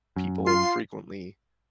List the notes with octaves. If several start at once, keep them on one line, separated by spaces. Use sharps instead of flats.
F#2
F4 C6 C7